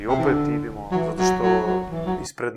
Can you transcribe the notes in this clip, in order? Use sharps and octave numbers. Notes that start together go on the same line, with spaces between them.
C3
E3
D3
F#3
E3
F#3
F#3
F#3
E3
F#3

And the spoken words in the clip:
i opet idemo, zato što ispred